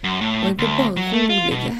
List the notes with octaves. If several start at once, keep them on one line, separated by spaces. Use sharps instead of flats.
F#2
A2
D2
F#3
A3
F4
B2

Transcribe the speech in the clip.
Og jeg blir bare rolig,